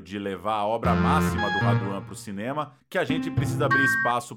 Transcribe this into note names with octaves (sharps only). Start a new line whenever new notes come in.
F2
G#5
A#2
C4
A2 C3 E3
C#6 G6 A#6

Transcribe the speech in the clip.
de levar a obra máxima do Raduan para o cinema que a gente precisa abrir espaço